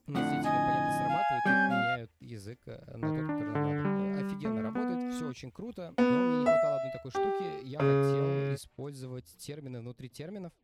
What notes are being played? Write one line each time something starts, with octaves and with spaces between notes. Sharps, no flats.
F2 A2 D3 F#5
D#5 G#5
F5
G3 C4 C#4 G6
F5
D#3
D4
D3
G3
A3
B3
B3
E5
G4
C#3